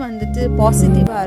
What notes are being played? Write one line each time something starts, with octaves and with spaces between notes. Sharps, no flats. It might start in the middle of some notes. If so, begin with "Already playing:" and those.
C#2
C#3
C#2
F#3